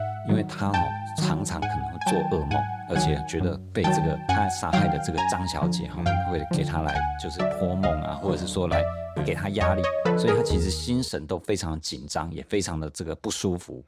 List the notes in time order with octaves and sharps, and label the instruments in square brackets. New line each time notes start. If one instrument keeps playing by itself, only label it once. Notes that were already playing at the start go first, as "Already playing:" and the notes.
Already playing: [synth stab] G#2 E5 F#5
D#3 F#3
G#2 G5 A5
D#3 F#3
G#2 F#5 G#5
G#5
D#3 F#3 G5 A5
G#2 F#5 G#5
D#3 F#3 F#5 G#5
F#2
D#3 F#3 G5 A5
F#2 F#5 G#5
D#3 F#3 F5 G5
F#2 G#5 A#5
D3 F3
F#2 F5 G5
D3 F3
G5
D2 F#5 G#5
D3 F#3 D5 E5
D2 D#5 F5
D3 F#3
F2 D5 E5
D3 F3
F2 C#5 D#5
C#5 D#5
D3 F3 A4 B4
G#4 A#4
D#2